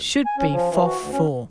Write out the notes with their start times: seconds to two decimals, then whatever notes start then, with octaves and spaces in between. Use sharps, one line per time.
0.26 G#5
0.38 C#4
0.52 F3
0.71 E3
0.85 F#4
1.00 D2
1.13 C#4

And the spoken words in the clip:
Should be FOF 4.